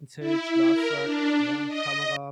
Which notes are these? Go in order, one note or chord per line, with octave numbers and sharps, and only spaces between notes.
E4
A#4
D4
D#5